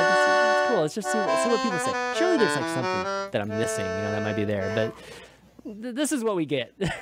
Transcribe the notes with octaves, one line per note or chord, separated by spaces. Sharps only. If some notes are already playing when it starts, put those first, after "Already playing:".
Already playing: D4 F#4
D4 F#4
C4 E4
C4
B3
C4
B3
A3
D3
E3
F#3
G3
A3
A3